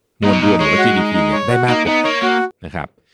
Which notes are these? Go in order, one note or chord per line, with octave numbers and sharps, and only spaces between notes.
A#2 D#4
B2
A#2 D#4
G#3 C#5
F#4
D#4
D#4
C#5
F#4
A#3 D#4
B3 D#4
A#3 C#5
A#3 F#4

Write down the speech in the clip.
มวลรวมหรือว่า GDP เนี่ยได้มากกว่า นะครับ